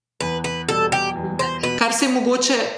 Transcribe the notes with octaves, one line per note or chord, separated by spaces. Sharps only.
E2 B4
B4
B2 G3 A4
G4
E2
C5
B2 B4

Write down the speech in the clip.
Mhm. Kar se je mogoče,